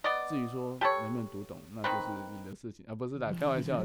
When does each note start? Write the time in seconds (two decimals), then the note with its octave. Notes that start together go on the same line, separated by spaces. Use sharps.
0.04 B3 D5 D#5
0.81 G4 A4 B4 C#5
1.84 D#3 C4 B4